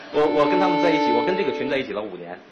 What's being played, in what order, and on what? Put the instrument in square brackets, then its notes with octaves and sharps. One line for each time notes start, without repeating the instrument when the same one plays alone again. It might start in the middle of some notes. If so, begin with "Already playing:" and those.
[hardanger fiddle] D4 A4